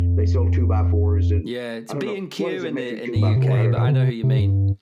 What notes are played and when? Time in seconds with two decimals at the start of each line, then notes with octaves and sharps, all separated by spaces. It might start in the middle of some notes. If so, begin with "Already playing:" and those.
Already playing: F2
3.16 G#2
3.36 C3
3.57 A#2
3.77 A#2
3.88 D3
3.93 C3
4.23 C3
4.39 G2